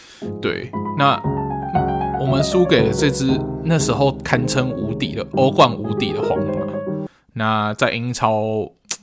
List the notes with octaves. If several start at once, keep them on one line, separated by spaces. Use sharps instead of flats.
G#2 F3 G#3
G#2 F3 G#3 B5
B5
B5
A#5
C#2 C#3 F#3 A#5
A5
G#5
G5
C#2 C#3 F#3 F#5
G5
G#5
F#5
C#2 C#3 F#3 E5
D#5
D5
C#5
C#2 C#3 F#3 B4
A#4
B4
C#2 C3 D#3 G#3
C#2 C3 D#3 G#3
C#2 C3 D#3 G#3
C5
C#5
C#5
C#2 C3 D#3 G#3
G#2 D#3 G3
G#2 D#3 G3 G#4
G4
G#4
A4
A#4
G#2 D#3 G3 C#5
C5
C#5
C5
C#5
D#3 G3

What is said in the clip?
对，那我们输给了这支那时候堪称无敌的欧冠无敌的皇马，那在英超。